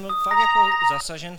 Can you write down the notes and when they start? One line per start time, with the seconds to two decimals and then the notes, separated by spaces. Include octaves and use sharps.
0.09 D#6
0.31 A#5 A#6
0.50 F7
0.72 A#6